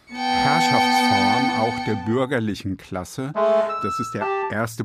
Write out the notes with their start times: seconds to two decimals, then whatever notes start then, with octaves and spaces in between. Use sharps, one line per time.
0.13 B3 G5 A5 C#7
3.35 G#3 A3
3.69 E6
4.21 G4 A5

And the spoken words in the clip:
Herrschaftsform auch der bürgerlichen Klasse. Das ist der erste